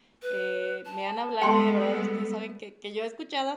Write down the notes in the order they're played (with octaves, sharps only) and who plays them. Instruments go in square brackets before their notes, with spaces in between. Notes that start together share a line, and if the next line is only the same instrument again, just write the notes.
[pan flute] B4
A5
[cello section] G3 G#3 B3 [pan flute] A4 [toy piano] G5 A5 C6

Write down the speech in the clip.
eh, me han hablado y de verdad ustedes saben que, que, yo he escuchado a